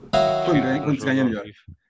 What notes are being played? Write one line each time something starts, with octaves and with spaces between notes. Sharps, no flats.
D#3 F#3 E4 F#4 D#5 F5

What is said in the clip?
não quando ganha, quando se ganha melhor.